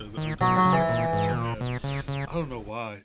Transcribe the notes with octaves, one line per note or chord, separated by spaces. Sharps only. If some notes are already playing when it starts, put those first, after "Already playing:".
D#3
B2 F#3
F#3
C#3
E3
A#2
G#2
B2
A#2
B2
C#3
C#3